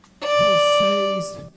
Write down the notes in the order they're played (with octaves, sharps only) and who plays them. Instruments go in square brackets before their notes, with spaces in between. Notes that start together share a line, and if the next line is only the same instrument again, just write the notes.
[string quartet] D5